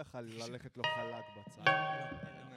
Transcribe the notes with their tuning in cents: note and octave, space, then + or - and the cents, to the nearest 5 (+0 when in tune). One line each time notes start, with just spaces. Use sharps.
D#5 +0 A#5 +25
D#3 +0 C#5 +0 G5 -30